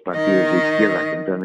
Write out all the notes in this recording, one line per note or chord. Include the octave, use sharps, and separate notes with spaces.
D#3 D#5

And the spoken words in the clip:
partidos de izquierda que entran